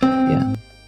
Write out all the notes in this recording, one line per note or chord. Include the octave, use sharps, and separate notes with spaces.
C4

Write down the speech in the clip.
ya,